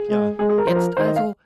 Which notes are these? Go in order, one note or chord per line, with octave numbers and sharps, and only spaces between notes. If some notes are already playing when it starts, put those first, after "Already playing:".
Already playing: G#4
G#3
G#3 G#4
G#4
A#4
F3 C5
A#4
D#3 C5
D#5
F5